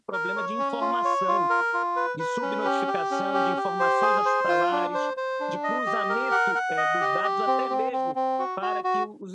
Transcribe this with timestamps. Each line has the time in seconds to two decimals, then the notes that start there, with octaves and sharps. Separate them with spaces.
0.13 A#4
0.36 C#5
0.59 C#4
0.81 F4
1.04 C#5
1.28 F4
1.50 A#4
1.73 F4
1.96 B4
2.19 B4
2.42 C#4
2.65 G4
2.88 G4
3.11 C#4
3.34 G4
3.57 G4
3.80 C5
4.02 G#4
4.26 C5
4.48 F4
4.72 D4
4.94 C5
5.17 C5
5.40 D4
5.64 D#5
5.86 G4
6.09 A#4
6.32 F#5
6.55 F#5
6.77 D#5
7.01 G4
7.24 G4
7.47 C4
7.70 C4
7.93 C4
8.15 C4
8.39 F#4
8.62 F#4
8.84 F#4